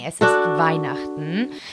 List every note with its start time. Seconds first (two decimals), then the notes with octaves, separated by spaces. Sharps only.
0.21 D4 F#4 A4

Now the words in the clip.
Es ist Weihnachten.